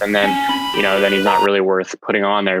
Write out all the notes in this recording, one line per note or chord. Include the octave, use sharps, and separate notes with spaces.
C#4
B5
G4
B4
A#5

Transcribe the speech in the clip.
And then, you know, then he's not really worth putting on there.